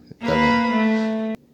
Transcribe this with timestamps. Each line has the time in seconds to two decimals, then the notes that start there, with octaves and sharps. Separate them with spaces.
0.21 A#3 B4
0.70 A3